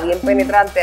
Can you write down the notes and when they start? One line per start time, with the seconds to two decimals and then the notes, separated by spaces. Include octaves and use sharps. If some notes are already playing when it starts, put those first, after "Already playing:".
0.23 C4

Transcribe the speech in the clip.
bien penetrante,